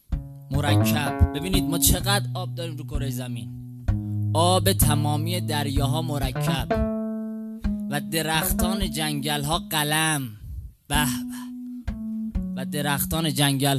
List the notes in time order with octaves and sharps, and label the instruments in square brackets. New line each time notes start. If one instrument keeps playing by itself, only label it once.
[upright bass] C#3
F#2
G#2
A2
B2
C#3
C#3
B2
B2
G#2
A2
B2
C#3
D3
E3
E3
A3
G#3
E3
F#3
G#3
A3
A3
G#3
B3
A3
F#3